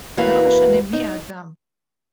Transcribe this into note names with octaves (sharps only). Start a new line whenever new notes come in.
E2 E3 A#3 F#4 B4 F5
D#4